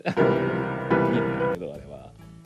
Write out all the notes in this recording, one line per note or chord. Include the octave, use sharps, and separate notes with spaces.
C#2 C3 E3 G3 B3 A#4
C#2 C3 E3 G3 B3 B4
A#4
B4